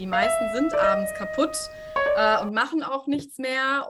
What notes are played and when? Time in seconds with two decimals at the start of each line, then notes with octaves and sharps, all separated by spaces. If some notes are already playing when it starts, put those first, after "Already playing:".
0.13 F5
0.22 E5
0.73 D5
0.83 D#5
1.96 C#5
2.06 D5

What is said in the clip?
Die meisten sind abends kaputt äh, und machen auch nichts mehr.